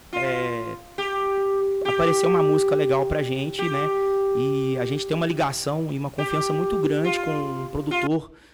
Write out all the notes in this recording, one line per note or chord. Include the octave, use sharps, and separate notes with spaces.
F4
G4
G4
G4
G4
F4
F4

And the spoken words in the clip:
É, apareceu uma música legal pra gente, né? E a gente tem uma ligação e uma confiança muito grande com um produtor